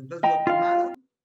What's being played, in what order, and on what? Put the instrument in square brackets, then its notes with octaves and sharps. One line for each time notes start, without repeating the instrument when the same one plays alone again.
[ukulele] D#5 G5 A#5
[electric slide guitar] F4 F5